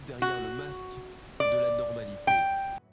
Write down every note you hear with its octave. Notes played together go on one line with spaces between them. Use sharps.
F#4
D5
G5